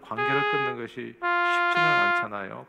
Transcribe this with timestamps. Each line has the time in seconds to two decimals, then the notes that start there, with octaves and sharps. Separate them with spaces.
0.18 G#4
1.23 F4
1.75 F4